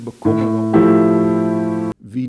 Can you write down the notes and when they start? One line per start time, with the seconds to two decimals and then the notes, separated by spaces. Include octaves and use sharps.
0.25 A2
0.73 F3 A3 E4 G4